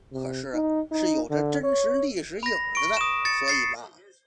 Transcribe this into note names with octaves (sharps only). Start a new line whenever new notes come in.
C3
D#4
D#4
D3
C#5
B5 A#6
C#6 D7
D#6 E7
A6 C#7
A6 C7 C#7